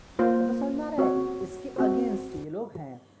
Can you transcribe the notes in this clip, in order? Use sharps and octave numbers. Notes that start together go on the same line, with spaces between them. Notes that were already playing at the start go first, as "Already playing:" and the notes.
A#3 F4 C5
C4 F#4 C#5
C4 F#4 C5